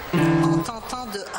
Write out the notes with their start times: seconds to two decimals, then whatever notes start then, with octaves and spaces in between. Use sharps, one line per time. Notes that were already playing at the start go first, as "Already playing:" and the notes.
0.13 F3
0.17 D3 E3